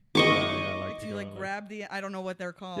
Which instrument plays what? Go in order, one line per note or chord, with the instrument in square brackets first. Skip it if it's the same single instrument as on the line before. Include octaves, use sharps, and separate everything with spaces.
[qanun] D#5 C#6 D6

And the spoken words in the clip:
I, I like like, to do you go like and, grab the? I don't know what they're called.